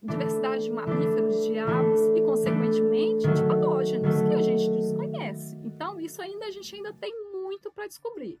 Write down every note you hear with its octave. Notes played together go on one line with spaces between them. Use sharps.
E3 A3 D4
E3 A3 D4
E3 A3 D4
E3 A3 D4
D#3 F#3 A3
D#3 F#3 A3